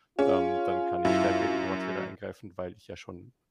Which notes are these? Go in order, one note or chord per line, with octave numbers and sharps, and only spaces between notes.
C#4 F4 G#4
F#2 E4